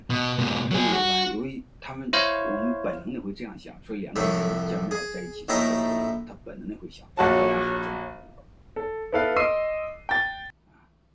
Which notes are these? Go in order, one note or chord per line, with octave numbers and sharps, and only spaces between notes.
B2
G#2 B2
F#3 G#4
F#4
E4 C5 C#5 F5
C2 F2 A2 C3
G#4
A#1 A2 D#4 E4 A#4 A#5
A#1 F#4 C#5 A5
A4
B3 E4 A4 B4 F5
D#5 C6 D6 E6 C7 D#7
G5 A6